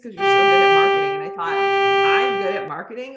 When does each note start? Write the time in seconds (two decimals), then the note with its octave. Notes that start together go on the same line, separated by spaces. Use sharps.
0.20 G4
1.48 G4